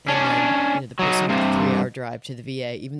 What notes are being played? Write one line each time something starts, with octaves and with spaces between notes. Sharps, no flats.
C#4 D4
F#3 D#4
G2 C3